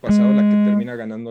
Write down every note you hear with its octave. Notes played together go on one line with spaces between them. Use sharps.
G#3